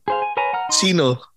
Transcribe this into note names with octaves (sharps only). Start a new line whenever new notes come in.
G#4 C5 F5
G#5
A#4 B4 C#5 G#5 A#5
F#5 A#5 F6
D#4 C6